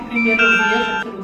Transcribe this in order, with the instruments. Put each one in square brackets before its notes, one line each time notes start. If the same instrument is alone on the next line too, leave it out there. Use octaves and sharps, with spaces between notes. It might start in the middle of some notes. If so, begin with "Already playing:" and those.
[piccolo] D7
[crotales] F6 G6 F7 [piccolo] E7
[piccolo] A5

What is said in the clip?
primeiro eu veja aquilo